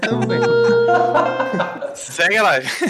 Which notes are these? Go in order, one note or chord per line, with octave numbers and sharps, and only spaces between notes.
B2 A3
A#4
B3
C5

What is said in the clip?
tamo bem. Segue lá.